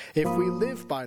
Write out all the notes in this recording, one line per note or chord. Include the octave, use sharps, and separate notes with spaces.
G#2 F3 A#3 B5 D#6